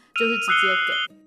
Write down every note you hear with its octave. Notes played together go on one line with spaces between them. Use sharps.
E6 F6 D#7 F7
F6
D#6 E6 F#6 C7 C#7 G7
C7
G7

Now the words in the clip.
就是直接给。